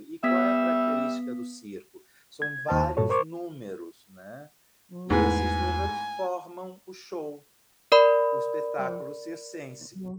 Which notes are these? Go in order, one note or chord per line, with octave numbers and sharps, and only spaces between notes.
G3 B3 E5 D#6 B6
G#6
D#2 C5 A5
G2 A#2 A4 C#5
A#4 C5 C#6 D6
E2 G#2 A3 B3 E4 G#4 G#5
A#4 D5 B5